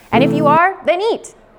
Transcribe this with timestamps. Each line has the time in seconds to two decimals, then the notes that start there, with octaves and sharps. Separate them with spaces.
0.13 C3 E3 A3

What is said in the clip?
And if you are, then eat.